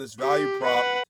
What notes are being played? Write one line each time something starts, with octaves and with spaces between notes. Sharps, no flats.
G4
B4 F#5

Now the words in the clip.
this value prop,